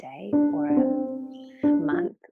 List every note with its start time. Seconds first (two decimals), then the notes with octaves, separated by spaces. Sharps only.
0.33 D4
0.70 D4
0.76 C4
1.63 D4
1.92 F4